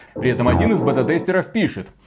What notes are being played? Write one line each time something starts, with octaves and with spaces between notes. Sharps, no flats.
E2 C3 E3 A3 C4
F2 E3 G#3 C#4 E4 G#4
F#3 A3 C4 E4 A4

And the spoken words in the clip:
При этом один из бета-тестеров пишет,